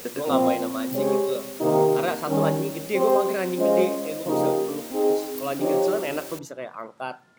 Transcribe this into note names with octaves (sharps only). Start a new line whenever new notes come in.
A#2 F3 C4
G#3 C4 G4 C#5
C3 D#3 A#3 D#4 G4
D#3 G3 C#4
C4 G4 C5
G#3 C#4 F4 C5 D#5
C#3 F3 A#3 D#4 G4
C4 D#4 G#4
F3 C4 D#4 G4 C#5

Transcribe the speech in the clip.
gue nggak main sama anjing gitu loh. Karena satu anjingnya gede gue mager anjing gede. Kayak gue gak bisa peluk. Terus kalau anjing kecil kan enak gue bisa kayak angkat.